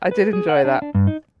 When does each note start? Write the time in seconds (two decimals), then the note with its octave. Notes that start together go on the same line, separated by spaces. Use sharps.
0.11 B4
0.33 G#4
0.49 F#5
0.65 D4
0.82 D4
0.95 G2
1.07 D#4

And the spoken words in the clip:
I did enjoy that.